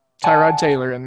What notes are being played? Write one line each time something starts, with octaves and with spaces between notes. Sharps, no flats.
D5 F#5 G#5 A5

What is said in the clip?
Tyrod Taylor in